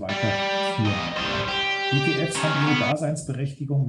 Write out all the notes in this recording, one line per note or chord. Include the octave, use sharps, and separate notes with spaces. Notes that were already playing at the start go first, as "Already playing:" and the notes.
G3
E2 D#5
G3 C5
G4
D#3 C#4
B3